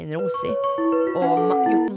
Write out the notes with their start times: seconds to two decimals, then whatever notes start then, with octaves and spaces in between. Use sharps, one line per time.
0.19 B4
0.34 C#6
0.49 C#5
0.64 C#6
0.78 E4
0.92 B4
1.07 F#4
1.22 F#5
1.37 A4
1.51 F#5
1.66 E4